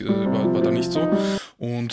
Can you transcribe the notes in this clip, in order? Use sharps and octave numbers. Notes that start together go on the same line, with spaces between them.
G3
C3
F3
F3
F3
D#4
G3